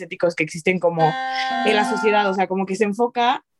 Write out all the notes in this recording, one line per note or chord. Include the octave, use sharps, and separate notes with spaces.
C4
B3 F5 F#5
F#5 A5 F6